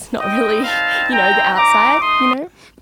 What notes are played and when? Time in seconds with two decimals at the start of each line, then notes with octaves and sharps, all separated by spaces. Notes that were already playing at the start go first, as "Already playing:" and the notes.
0.18 G3 C4 D#4 D#5 G5
0.64 F5 A5
1.09 G5 A#5
1.55 A#5 D6
2.00 A3 D#4 C6 D#6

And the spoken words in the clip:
It's not really, you know, the outside, you know?